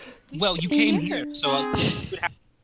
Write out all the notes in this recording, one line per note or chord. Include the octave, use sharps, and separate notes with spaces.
D4
C4 G#4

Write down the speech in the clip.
well, you came here, so uh, have to